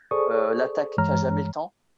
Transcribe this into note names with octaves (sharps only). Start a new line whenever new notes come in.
G#4 A4 C5 D5 C#6 D#6
G2 E3 G#3 C#5 A#5 F6